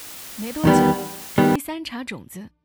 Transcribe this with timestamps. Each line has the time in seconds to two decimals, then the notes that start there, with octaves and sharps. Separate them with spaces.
0.64 E2 D#3 G3 B3
1.38 D#3 G3 B3